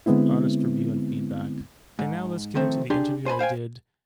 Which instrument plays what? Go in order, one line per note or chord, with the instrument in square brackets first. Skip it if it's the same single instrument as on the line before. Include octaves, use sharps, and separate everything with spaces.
[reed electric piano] D3 G#3 B3 C4 E4
[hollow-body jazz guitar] G#2
D#3 F3 A3 C4
D4 G4 G#4 C6
C5 G#5 A5 B5
C5 F5 G5 G#5